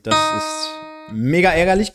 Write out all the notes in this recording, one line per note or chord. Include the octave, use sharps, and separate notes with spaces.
D#4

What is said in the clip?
Das ist mega ärgerlich.